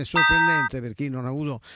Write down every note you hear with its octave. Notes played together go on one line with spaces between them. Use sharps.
A#5 D#6 G6 B6